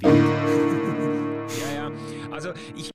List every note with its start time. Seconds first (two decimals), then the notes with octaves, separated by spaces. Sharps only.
0.04 A2 D3 A#3 D#4